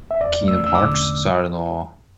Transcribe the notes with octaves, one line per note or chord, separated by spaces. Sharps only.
E5
E2 D5
A3
E6
E2
E6
D6
D3
E2